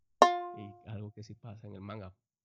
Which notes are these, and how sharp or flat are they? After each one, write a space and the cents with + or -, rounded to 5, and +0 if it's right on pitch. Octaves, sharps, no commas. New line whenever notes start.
F4 +20